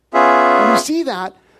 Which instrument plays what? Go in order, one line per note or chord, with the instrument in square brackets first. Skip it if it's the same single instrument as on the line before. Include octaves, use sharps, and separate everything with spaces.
[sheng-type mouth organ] B3 C#4 F4 G#4 E5